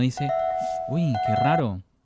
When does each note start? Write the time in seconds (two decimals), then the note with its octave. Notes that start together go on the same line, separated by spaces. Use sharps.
0.17 F#5
0.29 E5
0.39 F#5
0.51 E5
1.15 F#5
1.26 E5
1.36 F#5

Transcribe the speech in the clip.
dice, uy, qué raro.